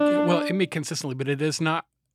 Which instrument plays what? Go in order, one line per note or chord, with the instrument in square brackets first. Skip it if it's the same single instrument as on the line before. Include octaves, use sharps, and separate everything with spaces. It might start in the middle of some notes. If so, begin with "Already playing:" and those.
Already playing: [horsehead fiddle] D4